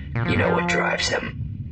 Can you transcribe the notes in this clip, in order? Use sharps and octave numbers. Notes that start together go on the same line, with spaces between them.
A#2
F3
G2
F3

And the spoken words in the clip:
You know what drives them.